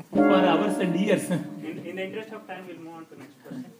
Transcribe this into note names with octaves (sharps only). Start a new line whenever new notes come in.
G#3 D4 D#4 F#4 C#5 F5